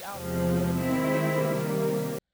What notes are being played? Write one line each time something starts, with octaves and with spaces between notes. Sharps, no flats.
E2 C3 F3 G#3
D#3 G#3 C4 E4
C3 D#3 G3 A#3